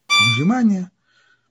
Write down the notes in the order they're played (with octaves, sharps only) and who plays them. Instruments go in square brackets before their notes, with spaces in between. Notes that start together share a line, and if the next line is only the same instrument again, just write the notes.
[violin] D6